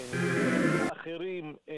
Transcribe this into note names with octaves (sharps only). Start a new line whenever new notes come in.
C3 F3 G4 G#4
F#3 B3 C4 D4 E4
D#3 A3 C4 F4